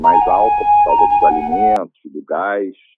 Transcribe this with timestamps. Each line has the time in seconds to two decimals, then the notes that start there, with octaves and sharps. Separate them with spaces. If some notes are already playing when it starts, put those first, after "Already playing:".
0.04 A#5
0.13 G#5
0.22 F#5
0.31 G#5
0.88 A#5
0.99 G#5
1.10 G#5
1.20 G#5
1.30 F#5
1.52 F#5